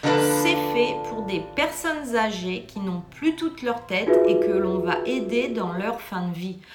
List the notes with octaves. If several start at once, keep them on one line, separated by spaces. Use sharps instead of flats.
D3 F3 A#3 D4 A4 B4
D#4 F4 F#4 G#4 B4 E5